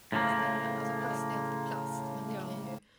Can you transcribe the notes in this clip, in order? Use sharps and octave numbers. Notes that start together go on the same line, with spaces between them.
A2 C#3 F3 G3 A#3